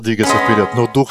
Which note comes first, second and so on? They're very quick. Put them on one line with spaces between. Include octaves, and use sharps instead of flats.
C#4 B3 G#3